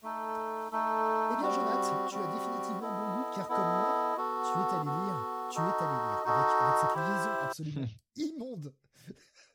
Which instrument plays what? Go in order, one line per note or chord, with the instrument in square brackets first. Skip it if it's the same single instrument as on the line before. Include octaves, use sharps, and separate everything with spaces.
[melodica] A3 D#4 A4
A3 D#4 A4
G3 C4 F#4
G3 C4 F#4
B3 E4 A4 D#5
B3 E4 A4 D#5
B3 F#4 A4
B3 F#4 A4
D#4 F#4 A4 D#5
D#4 F#4 A4 D#5
E4 G4 C5 E5